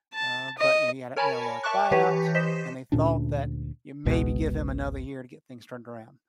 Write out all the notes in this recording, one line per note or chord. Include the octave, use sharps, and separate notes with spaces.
A5
D#5
A#4 C#5 G#5 A5 B5
E5 A5 C#6 D6 F#6
E3 G4 B4 C#5
C5 D#5 B6 E7
D2 A#2 C#4 D4
G#1 C#2 B2 G#3